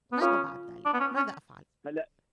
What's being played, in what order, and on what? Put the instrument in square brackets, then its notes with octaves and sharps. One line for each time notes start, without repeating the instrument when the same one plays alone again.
[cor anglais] B3
[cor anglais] C#4 [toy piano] F4 A4 C#5 F5 B5
[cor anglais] D4
B3
C#4
C#4